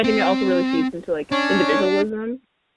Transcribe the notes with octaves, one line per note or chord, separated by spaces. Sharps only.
C4
C#4 D4 C#5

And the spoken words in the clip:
I think it also really feeds into like individualism,